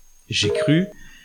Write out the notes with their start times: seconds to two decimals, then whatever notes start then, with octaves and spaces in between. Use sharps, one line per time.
0.43 G#4
0.49 A#4
0.56 D#5